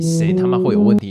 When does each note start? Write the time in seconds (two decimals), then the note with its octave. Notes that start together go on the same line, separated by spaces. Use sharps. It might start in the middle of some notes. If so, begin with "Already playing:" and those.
Already playing: E3
0.27 F#3
0.67 G#3